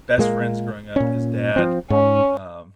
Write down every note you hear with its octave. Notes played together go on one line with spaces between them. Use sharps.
A#2 G#3 A#3
A#2 C#4
F3 C4
G#2 C#4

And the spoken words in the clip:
best friends growing up. His dad, um,